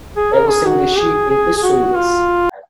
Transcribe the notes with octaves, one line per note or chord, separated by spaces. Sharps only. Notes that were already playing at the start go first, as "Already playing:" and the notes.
G#4
A#4
G#4
F#4
G#4
G#4
G#4
F#4
F4